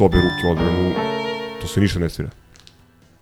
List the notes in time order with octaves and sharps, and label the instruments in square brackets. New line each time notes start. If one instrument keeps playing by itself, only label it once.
[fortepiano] G2 D3 G3 [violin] A6
[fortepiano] B1 E2 [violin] A#4
[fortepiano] C#3 A3 A4